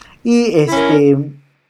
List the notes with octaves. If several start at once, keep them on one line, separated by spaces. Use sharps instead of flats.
C#4 E4 A#4